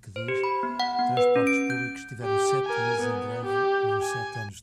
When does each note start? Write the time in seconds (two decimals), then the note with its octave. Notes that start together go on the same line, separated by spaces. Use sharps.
0.16 C5
0.28 G4
0.44 B5
0.63 B3
0.80 F#5
0.99 B3
1.17 B4
1.36 C#4
1.47 D7
1.70 G6
2.23 G4
2.66 A#4 G#5
3.01 B3
3.45 G4
4.02 G#5